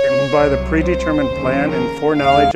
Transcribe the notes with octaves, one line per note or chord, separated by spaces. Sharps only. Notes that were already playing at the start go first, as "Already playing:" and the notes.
Already playing: C#5
C2 C3 F#3
C5
D#2 C#3 F3
A#4
D#2 C#3 G#3 F5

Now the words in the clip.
by, the predetermined plan and foreknowledge